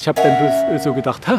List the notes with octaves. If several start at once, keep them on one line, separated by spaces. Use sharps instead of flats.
C#4 A#4 E5 F#5